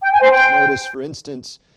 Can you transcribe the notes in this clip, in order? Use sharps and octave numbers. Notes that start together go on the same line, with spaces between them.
G5
G#5
C5
G5